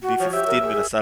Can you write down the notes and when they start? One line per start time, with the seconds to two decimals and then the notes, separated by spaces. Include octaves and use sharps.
0.02 F#4
0.20 F3 C#5
0.33 G4 E5
0.47 A#4
0.62 G#4
0.74 G#4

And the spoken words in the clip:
B15 מנסה